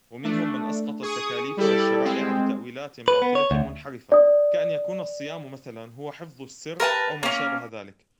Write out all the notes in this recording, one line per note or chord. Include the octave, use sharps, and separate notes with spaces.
A3 D4
G#4 C#6 D#6
G3 E4 G4 A4 D5
G#3 C4
B4
B3
C#5
D2
D5 D#6
A#4 B4 F#5 A5
A#3 C#4